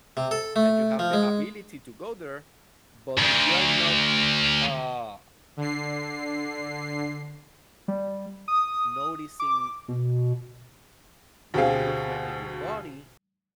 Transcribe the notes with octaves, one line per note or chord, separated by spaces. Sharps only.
C3
A4
A3
F3
G#3
D2 G2
D3 C7
G3
D#6
D6
B2
D2 B2 C4 G4 G#4 F5